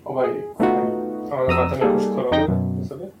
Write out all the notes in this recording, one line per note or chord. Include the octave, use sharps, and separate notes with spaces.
G#4
A3 B3 D#4 F4 F#4
F2 A#5 D#6 E6
G3 A#3 D#4 G#4 A4
F2 D#4 G5 G6 A#6
F#2 B2